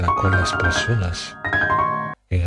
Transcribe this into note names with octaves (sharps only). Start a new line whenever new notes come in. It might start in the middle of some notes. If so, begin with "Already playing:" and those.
C#6
D#6
F6
G6
D#6
F6
G6
G#6
A#6
G#6
G6
C6
C#6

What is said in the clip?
la cual las personas en